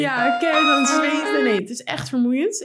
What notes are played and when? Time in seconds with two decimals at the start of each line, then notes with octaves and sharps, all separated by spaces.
0.16 F5
0.54 D#6
0.87 C#4 D#4
1.23 G#4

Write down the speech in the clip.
Ja, ik ken dan zweten. Nee, het is echt vermoeiend.